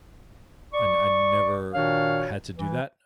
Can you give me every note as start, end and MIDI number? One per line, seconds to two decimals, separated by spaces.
0.73 1.55 74
0.73 1.55 85
1.74 2.29 46
1.74 2.29 51
1.74 2.29 62
1.74 2.29 66
1.74 2.29 73
1.74 2.29 77
2.55 2.79 52